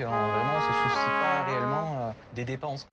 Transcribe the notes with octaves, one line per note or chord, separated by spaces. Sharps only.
G#3 G#4
A#3
A#3
G#3 C#4
F#3
G#3